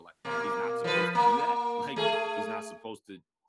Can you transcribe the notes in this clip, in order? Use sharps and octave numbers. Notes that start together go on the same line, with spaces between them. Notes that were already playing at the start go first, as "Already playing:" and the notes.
B2 A#3
F3 B4
A#3
A3 G#4